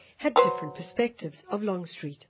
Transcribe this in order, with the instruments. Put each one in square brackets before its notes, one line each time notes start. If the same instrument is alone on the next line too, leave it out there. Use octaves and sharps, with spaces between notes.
[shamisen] F#3 B4 C5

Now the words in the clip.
had different perspectives of Long Street.